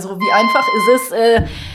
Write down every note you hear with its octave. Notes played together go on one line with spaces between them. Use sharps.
C6